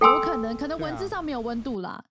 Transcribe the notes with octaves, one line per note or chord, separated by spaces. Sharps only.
A4 G5 G#5 C6 E6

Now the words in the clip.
有可能，可能文字上没有温度啦。